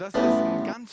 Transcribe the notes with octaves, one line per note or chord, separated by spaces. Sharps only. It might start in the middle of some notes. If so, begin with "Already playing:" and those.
A1 A2 E3 G3 B3